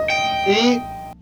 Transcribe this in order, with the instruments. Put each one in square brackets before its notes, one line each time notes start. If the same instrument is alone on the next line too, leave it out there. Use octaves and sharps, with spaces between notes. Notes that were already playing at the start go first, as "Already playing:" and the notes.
Already playing: [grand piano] D#5
[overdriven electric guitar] G5